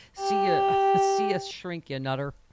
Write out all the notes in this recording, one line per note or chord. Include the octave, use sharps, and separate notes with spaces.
G4